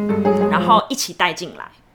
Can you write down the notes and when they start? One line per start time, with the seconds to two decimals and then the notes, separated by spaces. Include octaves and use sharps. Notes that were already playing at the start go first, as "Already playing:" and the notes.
Already playing: G#3
0.09 G2 A4
0.25 F#3 G#4
0.41 G#3 G#4
0.56 F3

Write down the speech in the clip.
然后一起带进来，